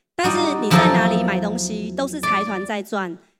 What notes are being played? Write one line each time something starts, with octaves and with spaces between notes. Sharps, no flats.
G3 D#4 F#4
E2 F3 F#3 A4 A#4
D5